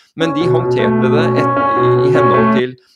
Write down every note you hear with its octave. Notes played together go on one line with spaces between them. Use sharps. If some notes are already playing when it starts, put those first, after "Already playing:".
C#4
B2
B2
A3
B2
C#4
C#4
C#4
B2
B2
C#4
A3